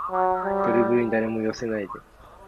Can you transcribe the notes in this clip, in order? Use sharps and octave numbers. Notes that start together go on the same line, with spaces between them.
F#3
G3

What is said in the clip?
ドリブルに誰も寄せないで。